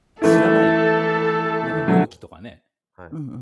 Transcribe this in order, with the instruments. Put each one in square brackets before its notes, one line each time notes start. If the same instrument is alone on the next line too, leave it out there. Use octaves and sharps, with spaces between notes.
[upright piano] E3 A3 E4 [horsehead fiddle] A4
[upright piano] D3 F#3